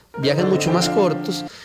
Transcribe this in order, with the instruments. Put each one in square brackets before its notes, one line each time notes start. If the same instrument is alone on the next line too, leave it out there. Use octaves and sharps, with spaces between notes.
[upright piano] A#4
D#4 C5
D3 D5
C4 D#5
F3 G5
D4 F5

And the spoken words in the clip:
viajes mucho más cortos,